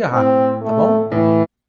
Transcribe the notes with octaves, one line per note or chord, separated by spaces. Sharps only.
A2 C4
A3
A2 E3